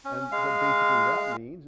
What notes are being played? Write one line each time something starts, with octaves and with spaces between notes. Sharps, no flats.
C#4
G#3 F5